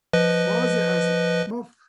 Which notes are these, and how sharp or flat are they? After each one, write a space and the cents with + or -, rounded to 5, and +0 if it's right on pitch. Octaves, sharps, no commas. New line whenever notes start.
F3 +0 B4 +0 D#5 +0